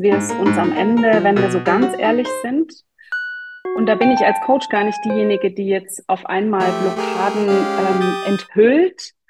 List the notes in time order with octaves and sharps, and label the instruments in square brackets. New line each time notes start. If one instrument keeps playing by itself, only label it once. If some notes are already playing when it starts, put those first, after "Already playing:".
[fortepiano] G#2
A#3
G#2
D#4
A#3
A#4
F3
B2
G3
F#4
D#4
C5
[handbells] F#6
F#4
G5
A5
G#5
C5
[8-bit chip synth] F3 A3 E5 [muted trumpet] G4
[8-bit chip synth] A3 G#4 A#4 [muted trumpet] G4
[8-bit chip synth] G#3 C#4 F5 [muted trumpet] G4
[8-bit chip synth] D#6 G6 A6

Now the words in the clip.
wir es uns am Ende, wenn wir so ganz ehrlich sind, und da bin ich als Coach gar nicht diejenige, die jetzt auf einmal Blockaden ähm, enthüllt,